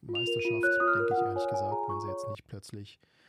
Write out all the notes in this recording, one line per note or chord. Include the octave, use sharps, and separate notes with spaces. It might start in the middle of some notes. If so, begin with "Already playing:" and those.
F4
F7
A#4
D#7
F4
C#5 F#6
F4 D#6
F6
A#4
F#5
F4
C#5 G#5
F4 G#5
G#4 A#5
F4 C#6
C#5